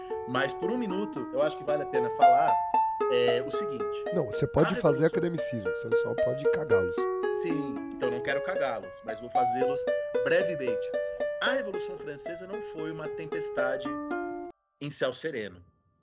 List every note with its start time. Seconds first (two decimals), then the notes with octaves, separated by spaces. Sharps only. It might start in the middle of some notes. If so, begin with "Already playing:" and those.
Already playing: F#4
0.10 A4
0.36 F#4
0.62 A4
0.90 D#4
1.16 D#4
1.42 F#4
1.68 F#4
1.95 A4
2.22 F5
2.48 A5
2.74 A5
3.00 G#4
3.28 E5
3.53 G#4
3.80 G#4
4.06 D#5
4.33 A#4
4.60 D#5
4.85 A#4
5.13 A#4
5.38 D5
5.65 A#4
5.91 A#4
6.18 D#5
6.45 A#4
6.71 A#4
6.98 F#4
7.23 G#4
7.50 C#4
7.76 E4
8.02 G#4
8.29 C#5
8.55 C#5
8.83 C#5
9.08 E5
9.35 F#5
9.61 B4
9.87 D5
10.14 B4
10.40 D5
10.67 B4
10.94 D5
11.20 D5
11.46 C#5
11.74 G#4
11.99 G#4
12.26 E5
12.53 G#4
12.78 G#4
13.05 G#4
13.32 G#4
13.58 D5
13.85 D4
14.11 F4